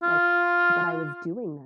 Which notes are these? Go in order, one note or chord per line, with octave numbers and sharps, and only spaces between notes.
F4